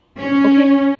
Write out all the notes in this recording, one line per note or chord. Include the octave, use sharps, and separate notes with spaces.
C#4